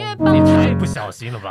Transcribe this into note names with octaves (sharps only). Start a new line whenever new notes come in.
F#1 C#3 D#4